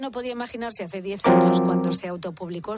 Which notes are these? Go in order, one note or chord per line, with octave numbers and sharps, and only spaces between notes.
F3 F#3 C4 A#4 D6